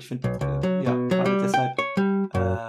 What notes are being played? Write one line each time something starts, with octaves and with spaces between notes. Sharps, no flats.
B1
C#2
F#3
B2
F#3
G3
G5
C#5
G3
F#2